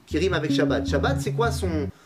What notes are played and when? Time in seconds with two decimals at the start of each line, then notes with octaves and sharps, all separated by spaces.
0.11 E2
0.30 C#3
0.49 C#3 C#4
0.68 E2
0.87 E2
1.06 C#3
1.26 C#3
1.45 E2
1.64 F#2